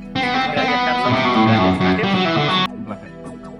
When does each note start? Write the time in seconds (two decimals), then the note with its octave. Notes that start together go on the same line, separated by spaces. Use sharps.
0.16 C4
0.23 B3
0.34 C4
0.57 C4
0.68 B3
1.06 B2
1.13 C3
1.25 B2
1.35 A2
1.47 A2
1.58 F#2
1.81 F#2
2.04 G3
2.14 F#3
2.25 E3
2.37 D3
2.48 F#3